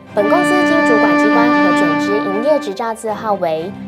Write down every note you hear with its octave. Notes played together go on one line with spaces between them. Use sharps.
D4 D5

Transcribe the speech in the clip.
本公司经主管机关核准之营业执照字号为